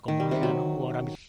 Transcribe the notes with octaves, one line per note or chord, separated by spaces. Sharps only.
D#3
G3
C3
F#3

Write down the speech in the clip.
como era, ¿no? O ahora